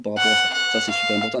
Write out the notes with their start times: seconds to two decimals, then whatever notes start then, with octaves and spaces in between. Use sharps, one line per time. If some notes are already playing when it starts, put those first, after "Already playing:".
0.18 F#5
0.54 F#5
0.90 F5